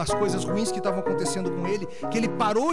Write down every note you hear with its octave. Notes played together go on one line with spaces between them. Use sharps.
B2 G#4 D#5 G#5 B5
C#3
B2 D#3 F#4
B4 D#5
F#4
B4 D#5
C#3 A#4
D#3
C#3 F5 B5
C#3 F3 A#4
F5 B5
B4
C#3 D#5 F#5 A#5
D#3
C#3 F3 B4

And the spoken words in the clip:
as coisas ruins que estavam acontecendo com ele, que ele parou